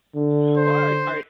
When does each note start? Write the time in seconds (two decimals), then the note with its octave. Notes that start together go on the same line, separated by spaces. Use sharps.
0.15 D3
0.57 C5